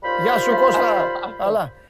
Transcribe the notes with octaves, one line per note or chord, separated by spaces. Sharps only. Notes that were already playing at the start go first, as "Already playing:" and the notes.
D#2 G3 F4 C5 F5 B5